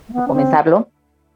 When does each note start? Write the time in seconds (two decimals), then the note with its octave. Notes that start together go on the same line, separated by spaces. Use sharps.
0.09 A3
0.13 B3
0.28 D4
0.33 C4